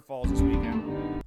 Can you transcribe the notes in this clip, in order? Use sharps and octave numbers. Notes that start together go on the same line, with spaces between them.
G2 D3 G3 B3 C#4 D4
C#4
C4
A#3
A3
F#2 D3 G3 B3 D#4